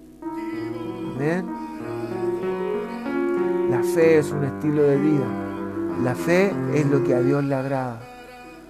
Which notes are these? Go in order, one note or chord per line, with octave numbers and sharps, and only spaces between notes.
D#4 E4
A#2
F#3
A#3
D#4
A#2
E4
F#3 F4
F#4
F#3
G#4
A#3
C#4 F4
F#3
F#3
G2
G2
D3
G3 E4
F4
E4
G2
G2
F2
F2
C3
D#3 F4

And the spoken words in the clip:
Amén. La fe es un estilo de vida. La fe es lo que a Dios le agrada.